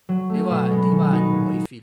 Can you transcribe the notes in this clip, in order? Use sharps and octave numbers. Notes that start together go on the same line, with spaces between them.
F#3
A3 C#4
B2
G#3 B3
D#3
G#3 B3 D#4 F#4
A#2